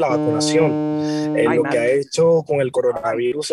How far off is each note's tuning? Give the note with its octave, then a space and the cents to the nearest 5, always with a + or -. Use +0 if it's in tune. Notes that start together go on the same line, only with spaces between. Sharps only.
D#3 -45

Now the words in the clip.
la vacunación. Eh, lo que ha hecho con el coronavirus